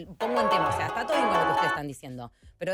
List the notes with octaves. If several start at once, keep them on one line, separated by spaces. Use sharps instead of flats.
B2 G#3
A4 C#5
F#4 A4
G#4
G#4
B2 G#3 C#4 E4 G#4
F#4 A4
F#4 A4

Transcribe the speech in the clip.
pongo en tema, o sea, está todo bien con lo que ustedes están diciendo, pero